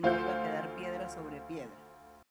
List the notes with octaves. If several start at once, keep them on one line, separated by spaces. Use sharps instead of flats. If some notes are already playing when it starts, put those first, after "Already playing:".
D2 F4 C5 F#5 G6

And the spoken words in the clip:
no iba a quedar piedra sobre piedra.